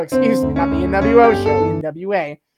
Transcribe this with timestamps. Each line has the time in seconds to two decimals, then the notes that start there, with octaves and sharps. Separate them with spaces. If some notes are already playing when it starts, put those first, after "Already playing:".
0.11 D3 C4
0.42 D2
0.56 C#4
0.71 D2
1.01 C#3 C#4
1.24 G4
1.30 G1
1.46 A4
1.60 E3